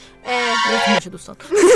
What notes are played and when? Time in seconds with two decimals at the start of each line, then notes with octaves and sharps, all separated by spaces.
0.22 A#5 B5 C#6 F6 G6 A6
0.60 A#4 C#5 F5 G5 G#5 B5